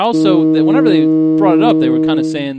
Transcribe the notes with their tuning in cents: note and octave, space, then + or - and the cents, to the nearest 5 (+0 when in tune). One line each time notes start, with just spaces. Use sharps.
D#3 +25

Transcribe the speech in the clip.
also that whenever they brought it up, they were kind of saying